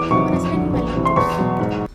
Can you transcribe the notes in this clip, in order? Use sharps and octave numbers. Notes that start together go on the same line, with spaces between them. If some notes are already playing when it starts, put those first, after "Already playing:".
Already playing: E2 D6
C3 D#3 F#3 C#6
F2
D3 F#3
E2
C3 E3
C6
E2 C#6
B2 F#3
G#2